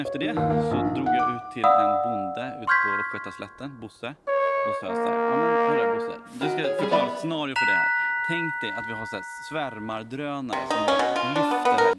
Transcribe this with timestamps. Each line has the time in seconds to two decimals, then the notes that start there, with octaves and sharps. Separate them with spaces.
0.05 C#5
0.23 D#3
0.37 D#2
0.50 A#3
0.71 A#1
0.84 D#3
1.06 F#5
1.19 D6
1.64 D5 F5 F#5 B5 D#6 E6
2.67 C6 C#6 F6 G6 G#6 B6
4.28 C#5
4.89 A#3
6.41 D#3 F#4
6.64 G#4 C#5
6.79 G3 G#4
6.91 B3 D5 E5 B5
7.56 A#5 F#6 B6 F7
10.53 C3
10.70 D#4
10.88 C#4
10.99 B2
11.16 F4
11.36 D4
11.51 B3
11.65 B3
11.78 A#4